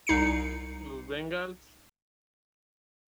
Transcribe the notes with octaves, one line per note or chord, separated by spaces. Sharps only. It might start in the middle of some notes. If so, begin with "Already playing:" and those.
C2 D#4 C7 C#7